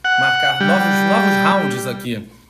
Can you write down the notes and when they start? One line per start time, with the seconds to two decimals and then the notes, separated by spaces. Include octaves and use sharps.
0.05 F#5
0.60 G3